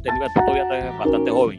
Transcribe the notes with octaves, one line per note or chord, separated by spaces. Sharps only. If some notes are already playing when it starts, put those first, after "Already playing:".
A5 A6
F#4 F#5 A#5
C#4 D#4 F#4 A#4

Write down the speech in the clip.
tener, tú todavía estás bastante joven,